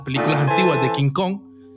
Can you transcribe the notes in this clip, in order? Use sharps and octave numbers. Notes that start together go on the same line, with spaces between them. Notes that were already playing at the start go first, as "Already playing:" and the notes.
A#2 D3 D#3 A3
E3 A4 C5 G#5 A5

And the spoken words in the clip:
películas antiguas de King Kong,